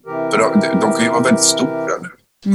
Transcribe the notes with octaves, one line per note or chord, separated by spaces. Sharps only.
C3 E3 G4 A#4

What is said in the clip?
För de kan ju vara väldigt stora nu, mm.